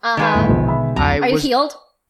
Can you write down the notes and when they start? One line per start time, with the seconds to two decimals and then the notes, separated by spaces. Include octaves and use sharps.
0.17 D#3 G#3 B4
0.33 G1 A2
0.49 A#1 B2 D3 B3
0.68 E5 B5
0.96 D1 C2 F2 A#5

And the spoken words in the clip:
Uh huh. I Are you healed?